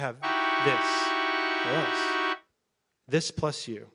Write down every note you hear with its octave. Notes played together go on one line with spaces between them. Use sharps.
D#4 E4 F#4 G4 C#6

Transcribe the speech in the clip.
have this or else. This plus you.